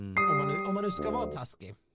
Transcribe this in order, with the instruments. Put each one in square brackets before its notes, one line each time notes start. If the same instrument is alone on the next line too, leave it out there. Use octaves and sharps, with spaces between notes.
[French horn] G3 [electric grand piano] D#6 C7
[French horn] D2